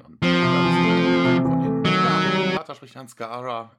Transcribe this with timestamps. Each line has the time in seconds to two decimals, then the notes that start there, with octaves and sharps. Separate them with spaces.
0.22 F3 C4
0.42 C3
0.64 E3
0.84 A3
1.04 C4
1.24 C3
1.45 E3
1.65 A3
1.85 D#3 F#3
2.05 D#3
2.25 G3